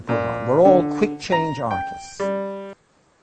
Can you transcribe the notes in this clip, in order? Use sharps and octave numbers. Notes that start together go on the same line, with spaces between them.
A#2
D3
A#5
G5
G3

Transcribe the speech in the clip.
put on. We're all quick change artists.